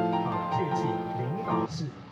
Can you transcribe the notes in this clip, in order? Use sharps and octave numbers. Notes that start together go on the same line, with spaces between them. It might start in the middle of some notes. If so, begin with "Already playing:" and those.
Already playing: A2 F3 F5 A5
G5 A#5
A5 C6
C6
G5 A#5
A2 F3 G5 A#5
C6
A2 F3 A#5 D6